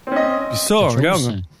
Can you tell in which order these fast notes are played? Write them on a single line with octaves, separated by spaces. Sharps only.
C4 C#4 D#5